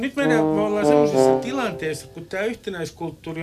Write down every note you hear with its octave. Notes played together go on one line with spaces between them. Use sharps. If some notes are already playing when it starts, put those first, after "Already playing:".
D#3
D3
C3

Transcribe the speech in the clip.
nyt meidän, me ollaan semmoisessa tilanteessa, kun tämä yhtenäiskulttuuri